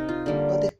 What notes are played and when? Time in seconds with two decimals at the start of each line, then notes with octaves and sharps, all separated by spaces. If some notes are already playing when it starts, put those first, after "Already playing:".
Already playing: C3 D#4 A#4
0.09 F4
0.26 D3 G3 A#3